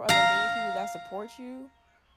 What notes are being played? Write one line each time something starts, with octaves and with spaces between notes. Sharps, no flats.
F5 A#5